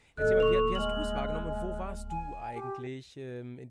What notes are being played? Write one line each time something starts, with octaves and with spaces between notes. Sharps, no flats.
D1 A#3 A4 D#5 F#6
C#6 F7
G#3 F6 F#7
G#5
G4